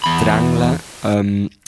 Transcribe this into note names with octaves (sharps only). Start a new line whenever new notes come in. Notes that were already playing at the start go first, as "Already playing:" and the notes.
E2 B5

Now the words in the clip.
drängeln, ähm,